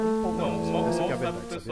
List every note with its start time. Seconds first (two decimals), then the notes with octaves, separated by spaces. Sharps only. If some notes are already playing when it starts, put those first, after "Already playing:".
Already playing: A3
0.18 E2
0.49 E3
0.79 F3 A#3
1.11 F3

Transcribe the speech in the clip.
Não, empolvorosas. mal, Essa mal é a sabe o verdade, pessoal